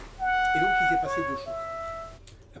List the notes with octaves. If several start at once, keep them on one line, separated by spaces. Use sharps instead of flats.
F#5
C#5
E5